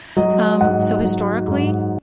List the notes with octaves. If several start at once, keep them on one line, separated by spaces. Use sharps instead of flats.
F#3 D#5
G#2 F#5
F#3
G#2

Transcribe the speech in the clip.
Um, so, historically,